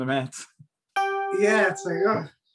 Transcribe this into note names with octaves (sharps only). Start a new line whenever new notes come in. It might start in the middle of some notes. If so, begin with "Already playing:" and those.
G4 G5